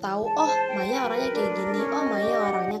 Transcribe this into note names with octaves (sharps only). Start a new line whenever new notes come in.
A5
C5
G5
B4
A#4
D4
A#4
C#4
D#5
G4
F#5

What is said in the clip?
tahu oh Maya orangnya kayak gini oh Maya orangnya